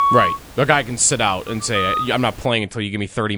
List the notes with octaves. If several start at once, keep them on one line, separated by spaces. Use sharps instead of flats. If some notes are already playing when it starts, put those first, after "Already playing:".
Already playing: C#6
D6
D6
D#6